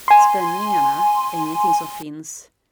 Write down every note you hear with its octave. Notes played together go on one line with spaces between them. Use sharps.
G#5 C6